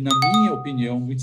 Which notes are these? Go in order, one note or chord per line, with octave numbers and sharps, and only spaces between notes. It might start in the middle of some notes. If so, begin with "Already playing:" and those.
D#6
F#5
D#6